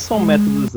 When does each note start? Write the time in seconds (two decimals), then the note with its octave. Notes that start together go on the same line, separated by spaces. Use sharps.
0.11 G#3